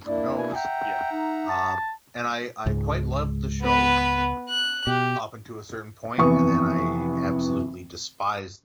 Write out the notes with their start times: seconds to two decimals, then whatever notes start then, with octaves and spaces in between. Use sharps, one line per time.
0.07 A#3 D4 E4 D5
0.38 G#5
0.55 E5 F#5 G5 A#5
1.12 D#4
1.49 A5
2.66 C#2 G#2
3.62 B3 B4
4.49 F#6
4.87 B2 G4
6.18 F1 C3 E3 B3 C#6 D#6